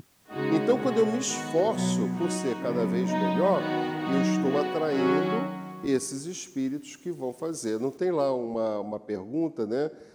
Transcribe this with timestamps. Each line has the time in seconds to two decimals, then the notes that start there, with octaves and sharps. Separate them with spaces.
0.32 C#3 G#3 D#4 F#4
0.78 B2 G#3 C#4 F#4
1.24 D#3 B3 F#4
1.70 B2 F#3 B3
2.15 F#3 D#4 F#4
2.61 C#3 F#3 B3
3.07 F#3 B3 D#4
3.53 D#3 B3 F#4
3.99 F#3 D#4 F#4
4.45 C#3 B3 F#4
4.91 D#3 F#3 C#4 F#4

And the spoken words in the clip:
Então, quando eu me esforço por ser cada vez melhor, eu estou atraindo esses espíritos que vão fazer. Não tem lá uma, uma pergunta, né?